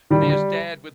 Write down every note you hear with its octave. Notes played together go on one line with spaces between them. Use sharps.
D#3 G3
D3
G3